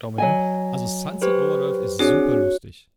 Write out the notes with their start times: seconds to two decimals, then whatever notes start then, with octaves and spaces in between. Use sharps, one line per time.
0.18 F#3 D#5 G#5
1.21 G4 B4 C5
1.99 C4 D4 F#4 G#4 C#5